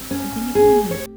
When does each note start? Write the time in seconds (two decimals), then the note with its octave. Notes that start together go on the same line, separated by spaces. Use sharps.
0.11 C#4
0.55 G#4
0.91 C#5